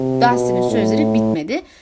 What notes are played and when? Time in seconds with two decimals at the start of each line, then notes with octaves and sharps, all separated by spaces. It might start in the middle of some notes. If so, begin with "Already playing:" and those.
Already playing: C3
0.29 B2
0.70 A2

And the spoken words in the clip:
Dustin'in sözleri bitmedi.